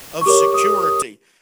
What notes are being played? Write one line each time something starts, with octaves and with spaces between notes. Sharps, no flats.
C#6
G4 A#4 C#5 D6
D#6
D#6